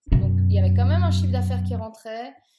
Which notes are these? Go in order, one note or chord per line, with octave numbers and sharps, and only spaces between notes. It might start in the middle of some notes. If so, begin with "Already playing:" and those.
F#2 B2